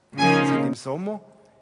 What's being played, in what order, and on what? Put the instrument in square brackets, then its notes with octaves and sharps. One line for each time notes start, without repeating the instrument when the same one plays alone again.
[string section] C#3 F3 A#3 D#4 G#5